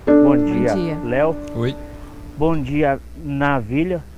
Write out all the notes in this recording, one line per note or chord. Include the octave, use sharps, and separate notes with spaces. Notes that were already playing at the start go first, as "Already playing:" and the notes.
D4 A4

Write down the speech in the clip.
bom dia, dia. Léo. Oi. Bom dia, Navilha.